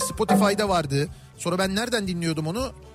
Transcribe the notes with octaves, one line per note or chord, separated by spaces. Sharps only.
C5
D3 D#3 F3 G3 B3 C4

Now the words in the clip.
Spotify'da vardı. Sonra ben nereden dinliyordum onu?